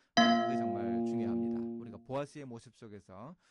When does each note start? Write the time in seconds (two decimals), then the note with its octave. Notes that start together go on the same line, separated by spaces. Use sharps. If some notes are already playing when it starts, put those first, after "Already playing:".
0.17 A#2 A#3 F5